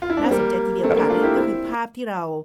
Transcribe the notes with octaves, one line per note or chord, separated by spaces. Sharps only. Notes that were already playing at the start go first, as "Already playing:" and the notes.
F4
E4
D4
C4
G3 A#3
A3 C4
A#3 D4
D4 F4
E4 G4
C4 E4